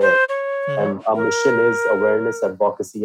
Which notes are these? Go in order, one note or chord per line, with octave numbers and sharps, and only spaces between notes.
C5
C#5
A#4